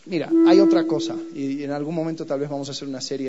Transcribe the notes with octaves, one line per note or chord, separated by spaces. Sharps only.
E4